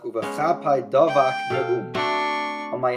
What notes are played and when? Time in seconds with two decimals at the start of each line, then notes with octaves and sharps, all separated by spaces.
0.22 G#3 B3 C#4
1.07 G5
1.50 B2 A4 F5
1.95 A3 C4 D4 F#4 C#6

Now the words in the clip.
"Uvachapai davak me'um." On my